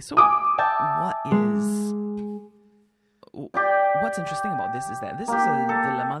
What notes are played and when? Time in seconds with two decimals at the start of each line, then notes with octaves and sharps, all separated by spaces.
0.17 G#5 D6 D#6
0.58 E5 G5 A5
1.31 G#3
3.54 G4 D5 G5
5.28 A#3 G4
5.69 A4